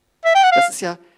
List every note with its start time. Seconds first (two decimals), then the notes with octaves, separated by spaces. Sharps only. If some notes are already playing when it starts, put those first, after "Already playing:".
0.25 E5
0.34 G5
0.43 F#5
0.52 F5